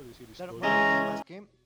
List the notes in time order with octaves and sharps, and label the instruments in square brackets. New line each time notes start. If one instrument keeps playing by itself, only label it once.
[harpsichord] E3 G#3 [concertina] C#4 [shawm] A#5